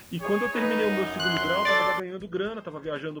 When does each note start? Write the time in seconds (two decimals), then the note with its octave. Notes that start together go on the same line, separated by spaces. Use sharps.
0.21 G#4 C#5
0.53 C#3 E3 D#4 B4
0.85 F#2
1.20 C6 F#6
1.65 E2 D4 A4 D5 A6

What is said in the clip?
E quando eu terminei o meu segundo grau, eu tava já ganhando grana, tava viajando